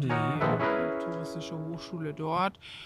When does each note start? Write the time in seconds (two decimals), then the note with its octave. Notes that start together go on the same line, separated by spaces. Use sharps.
0.10 D#4 F#4 A#4 C#5 G#5
0.40 A#1 D#3 G#3 A4 B4 E5
0.59 C#4 E4 G#4 A#4 B4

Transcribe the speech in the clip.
die äh, touristische Hochschule dort.